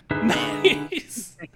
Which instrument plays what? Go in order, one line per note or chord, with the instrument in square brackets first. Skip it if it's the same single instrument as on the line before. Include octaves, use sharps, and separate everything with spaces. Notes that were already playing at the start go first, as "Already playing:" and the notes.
[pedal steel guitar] D3 D#4 G#4 B4 E5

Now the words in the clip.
nice.